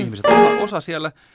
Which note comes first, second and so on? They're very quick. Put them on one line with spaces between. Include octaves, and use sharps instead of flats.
D5 A#3 G#4